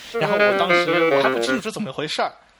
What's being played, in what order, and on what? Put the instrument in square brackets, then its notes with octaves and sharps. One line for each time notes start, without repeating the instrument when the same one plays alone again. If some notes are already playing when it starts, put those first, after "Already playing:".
[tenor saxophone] A#3
G3
G#3
G#3
G3
F3
E3
F3
E3
C#3
C3
A#2
C3